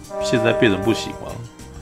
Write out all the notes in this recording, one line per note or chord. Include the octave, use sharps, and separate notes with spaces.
G3 D#5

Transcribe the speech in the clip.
现在变成不行吗？